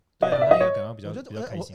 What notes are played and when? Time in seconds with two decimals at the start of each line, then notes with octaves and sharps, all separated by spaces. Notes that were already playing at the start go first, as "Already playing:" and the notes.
0.22 D#5
0.32 D5
0.41 E5
0.51 D#5
0.61 C#5